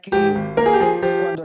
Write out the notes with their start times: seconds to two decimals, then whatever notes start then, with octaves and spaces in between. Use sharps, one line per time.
0.12 G#2 G4
0.35 G#1
0.57 A#3 A#4
0.66 G#4
0.73 G4
0.80 F3 G#4
1.02 F3 G4